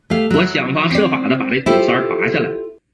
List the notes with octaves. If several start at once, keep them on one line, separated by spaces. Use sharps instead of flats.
A3 G4 F5
F#3 E4
C4 D5
E4 F4 G4 A4 C5